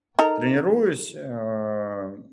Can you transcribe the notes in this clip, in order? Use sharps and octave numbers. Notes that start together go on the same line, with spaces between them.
D#4 A4 A#4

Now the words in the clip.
тренируюсь. Э,